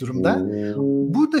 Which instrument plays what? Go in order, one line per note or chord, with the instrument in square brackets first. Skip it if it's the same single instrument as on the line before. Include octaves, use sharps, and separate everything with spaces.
[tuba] F#2
G#2
C#3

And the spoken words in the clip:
durumda. Burada